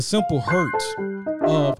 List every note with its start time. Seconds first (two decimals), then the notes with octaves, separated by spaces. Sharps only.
0.18 F5
0.47 C6 F#6 G6 C7
0.73 A4 C5 A5
0.98 G3
1.26 D#4
1.41 D4 F4 G4 D#5 E5 C6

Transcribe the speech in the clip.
simple hurt of